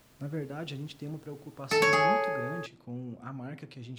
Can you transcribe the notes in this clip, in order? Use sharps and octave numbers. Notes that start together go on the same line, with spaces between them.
A4
C#5
G#4